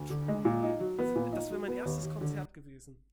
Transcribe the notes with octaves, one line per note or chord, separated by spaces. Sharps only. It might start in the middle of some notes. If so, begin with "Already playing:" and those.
Already playing: D2
D3
G#3
A#2
D#4
F#3
B3
A#2
D#4
F#3
B3
D#2
D#2
D3